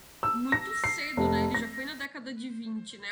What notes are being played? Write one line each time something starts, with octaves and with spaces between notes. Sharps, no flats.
E6
A#6
C7
F1
A#6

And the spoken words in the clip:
muito cedo, né? Ele já foi na década de 20, né?